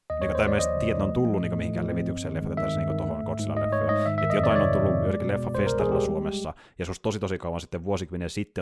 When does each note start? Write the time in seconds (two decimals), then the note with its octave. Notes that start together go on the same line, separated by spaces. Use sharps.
0.10 D#2 D#5
0.22 D#2 C#5
0.35 C5
0.43 D#2 D5
0.59 F3 D#5
0.76 C#3
0.92 F3
1.09 A3
1.25 F3
1.42 A2
1.58 A3
1.75 F3
1.92 C4
2.07 G2
2.24 D#3
2.41 G#3
2.57 D#3 E5
2.74 G2
2.90 D#3
3.07 A3
3.23 G#2
3.40 G#2
3.57 G#2 D#5
3.72 G#2 C#5
3.89 G#2 D#5
4.06 D#3 E5
4.18 D#3 E5
4.30 D#5
4.39 F2 D5
4.51 C#5
4.55 C3 D5
4.72 F2
4.89 F2
5.05 G#3
5.21 B2
5.38 B2
5.55 C2 C5
5.67 C2 A#4
5.79 G#4
5.88 G#3 G4
6.04 G3